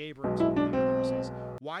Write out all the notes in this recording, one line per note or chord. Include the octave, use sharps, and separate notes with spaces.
B1 B2 G#3
E4
D4
C4